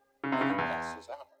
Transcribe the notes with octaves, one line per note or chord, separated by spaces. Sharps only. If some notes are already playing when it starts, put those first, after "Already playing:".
C#3
C3
C#3
G2
E2